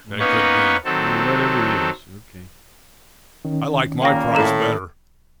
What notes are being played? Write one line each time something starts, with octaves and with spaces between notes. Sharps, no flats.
A#3 B3 C#4 D#4 B4 C#5
D#3 F#3 C4 A4
D#3 C#4
A#2 C#3 A#3 G5 A#6
A2 A#5 E7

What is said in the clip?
That could be. Well, whatever it is. Okay. I like my price better.